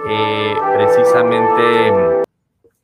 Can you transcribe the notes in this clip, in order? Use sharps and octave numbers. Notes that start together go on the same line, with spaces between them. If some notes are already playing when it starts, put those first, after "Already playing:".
Already playing: D4 A4
G3
D4
A4
E3 G4
A4
E3
G4
A#3
F4
G3 A4
A#3
E3
C4 G4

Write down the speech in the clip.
eh, precisamente mm,